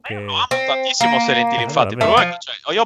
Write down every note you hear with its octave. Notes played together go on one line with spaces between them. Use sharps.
C4
A#3
A3
F3